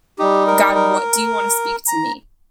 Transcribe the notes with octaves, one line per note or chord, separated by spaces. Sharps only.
G3 D#4 G4
A#4
A#4
A#5